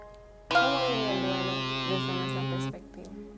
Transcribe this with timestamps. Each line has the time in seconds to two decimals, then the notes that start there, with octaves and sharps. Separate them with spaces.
0.51 C3 E3 F5